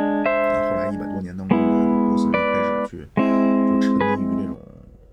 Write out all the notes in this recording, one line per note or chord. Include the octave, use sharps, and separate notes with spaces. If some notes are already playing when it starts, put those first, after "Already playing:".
Already playing: G#3 D4
C5 E5
G#3 B3 E4
B4 D5
G#3 C4 E4
G#4 B4